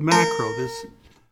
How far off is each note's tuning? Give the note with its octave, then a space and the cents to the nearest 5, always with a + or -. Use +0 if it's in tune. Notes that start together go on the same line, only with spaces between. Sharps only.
A#4 -25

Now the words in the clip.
macro, this